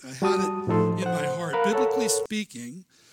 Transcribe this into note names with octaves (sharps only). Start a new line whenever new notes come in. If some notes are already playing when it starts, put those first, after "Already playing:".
G3 F#4 A5 D#6
A2 F3 D#4 A4 C6
C5 F#5
A#4 F5 B5 F#6
A4 A#4 C#5 F#5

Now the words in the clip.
I had it in my heart. Biblically speaking,